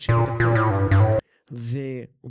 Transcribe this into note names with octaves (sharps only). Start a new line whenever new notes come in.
A#2
A#2
A2
G2
G2
A2